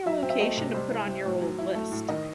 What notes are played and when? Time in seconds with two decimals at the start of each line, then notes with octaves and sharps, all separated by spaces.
0.06 F#3 E5
0.23 C4
0.30 E5
0.40 A3 D#5
0.57 C3
0.74 G3 C5
0.90 E4
1.07 C4
1.25 A2
1.41 F#3
1.59 E4
1.75 A3
1.92 A2
2.09 D#3 D#5